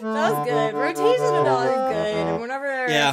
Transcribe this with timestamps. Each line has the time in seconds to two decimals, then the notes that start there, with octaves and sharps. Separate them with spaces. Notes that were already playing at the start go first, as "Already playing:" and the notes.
0.01 A3
0.25 D3
0.47 D3
0.70 D3
0.93 D3
1.15 D3
1.38 C3
1.62 C4
1.84 E2
2.07 E2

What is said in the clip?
That was good. Rotation and all is good. And whenever Yeah.